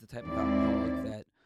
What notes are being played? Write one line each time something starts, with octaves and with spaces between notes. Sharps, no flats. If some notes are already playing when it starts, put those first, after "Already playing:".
D#2 D#3 G#3 C4 E4 D5